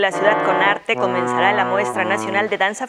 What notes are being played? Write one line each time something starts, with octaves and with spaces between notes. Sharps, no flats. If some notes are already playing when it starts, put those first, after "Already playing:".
D#3 F3 D4 F#4
B2
A2